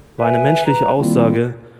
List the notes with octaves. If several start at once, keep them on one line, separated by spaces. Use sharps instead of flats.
B4 E5 G#5
B4 A#5
D#3 G3 A#3 C4 E4 F4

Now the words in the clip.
war eine menschliche Aussage